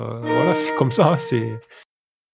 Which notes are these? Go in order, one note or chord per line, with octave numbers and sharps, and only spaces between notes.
D#4 A#4
A#4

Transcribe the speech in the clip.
voilà, c'est comme ça. Hein, c'est